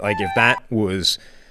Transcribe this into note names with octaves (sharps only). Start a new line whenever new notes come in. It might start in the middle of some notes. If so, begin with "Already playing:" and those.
A5
G5
B5